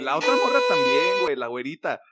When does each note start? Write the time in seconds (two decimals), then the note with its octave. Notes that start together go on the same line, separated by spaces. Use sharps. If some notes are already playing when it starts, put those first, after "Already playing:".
0.21 B4